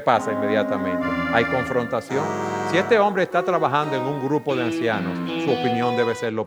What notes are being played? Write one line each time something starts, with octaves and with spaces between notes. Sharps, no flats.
G#3 C4 C#4
E2 D5 F5
G#2 D3 F#3 A#3 E4 G4
F#4
G3 C4 C#4 D#4
E3
F2
E3
B3
B4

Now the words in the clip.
pasa inmediatamente? Hay confrontación. Si este hombre está trabajando en un grupo de ancianos, su opinión debe ser lo